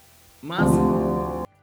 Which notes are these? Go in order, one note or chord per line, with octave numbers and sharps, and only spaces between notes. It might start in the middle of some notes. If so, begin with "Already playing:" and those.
D2 C3 F3